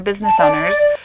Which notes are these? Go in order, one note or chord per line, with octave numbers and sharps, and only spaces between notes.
A5
D5